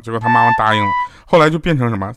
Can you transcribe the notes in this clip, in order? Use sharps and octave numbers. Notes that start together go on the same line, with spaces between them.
A5
B5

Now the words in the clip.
结果他妈妈答应了。后来就变成什么？